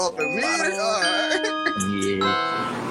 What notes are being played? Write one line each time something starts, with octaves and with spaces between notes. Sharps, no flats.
C4 D#7
G3
D#4 F#6 G#6 G7
D#6
E3 C5 F#5 E6